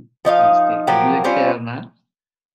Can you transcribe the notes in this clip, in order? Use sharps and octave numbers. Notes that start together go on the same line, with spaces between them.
F3 D#4 C#5 F5
F3 F#3 A#3 G4
G3 C4 C#4 F4